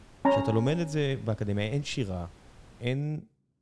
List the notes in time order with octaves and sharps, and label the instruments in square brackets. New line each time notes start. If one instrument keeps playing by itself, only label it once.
[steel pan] C#4 A#5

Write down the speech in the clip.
כשאתה לומד את זה באקדמיה, אין שירה, אין